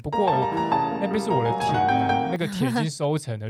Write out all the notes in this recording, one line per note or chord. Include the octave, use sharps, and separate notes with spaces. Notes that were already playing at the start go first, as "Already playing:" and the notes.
A#3 A#5
G3 A5
A#5
E3
A#5
C#3 A5
A#3
G3
A#3 A#5
F#3 G#5
G#5
D#3
F#5
C3 G5
A#3 G5